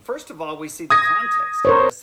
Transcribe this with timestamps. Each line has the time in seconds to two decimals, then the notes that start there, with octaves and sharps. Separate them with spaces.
0.90 D#6 G#6 A#6
1.65 A#4 C5 C#5